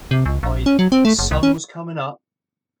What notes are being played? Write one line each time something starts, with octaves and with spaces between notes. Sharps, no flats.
C3
C#2
A#1
C#4
F#3
C4
A3
F#1
C2
C#4